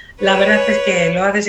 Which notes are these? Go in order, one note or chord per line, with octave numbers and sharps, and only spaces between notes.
B4 C#5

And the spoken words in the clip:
la verdad es que lo haces